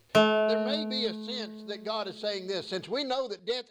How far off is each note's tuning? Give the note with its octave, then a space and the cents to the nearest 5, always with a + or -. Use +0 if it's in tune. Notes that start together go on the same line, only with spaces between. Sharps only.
A3 -35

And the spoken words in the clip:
There may be a sense that God is saying this since we know that death